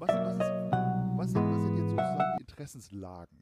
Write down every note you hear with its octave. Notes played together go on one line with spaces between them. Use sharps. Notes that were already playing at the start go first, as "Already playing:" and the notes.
B1 A2 F#3 A#3 D5 E5
C#5 D#5
C2 B2 F#3 F#5
G#2 E3 G#3 B3
C2 B2 F#3 E5 F#5
E5 F#5